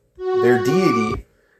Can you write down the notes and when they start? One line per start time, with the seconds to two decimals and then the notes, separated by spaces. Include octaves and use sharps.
0.17 F#4
0.69 D6